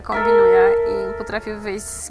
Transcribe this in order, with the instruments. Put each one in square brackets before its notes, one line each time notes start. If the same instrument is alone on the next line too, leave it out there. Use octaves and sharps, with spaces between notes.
[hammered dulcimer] A4 A#4 E5